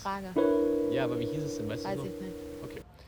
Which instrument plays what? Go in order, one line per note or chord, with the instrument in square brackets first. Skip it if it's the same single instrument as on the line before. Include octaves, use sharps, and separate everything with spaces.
[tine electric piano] D4 E4 A#4 B4 C#5